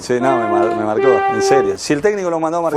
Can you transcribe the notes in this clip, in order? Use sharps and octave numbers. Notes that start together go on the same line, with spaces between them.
F4
G4